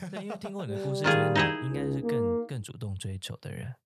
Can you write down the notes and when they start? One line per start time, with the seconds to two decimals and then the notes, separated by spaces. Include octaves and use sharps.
0.69 G3
1.04 D#3 F4 G#4
1.35 D#4 E4 G#4
1.71 C#2
2.03 A#3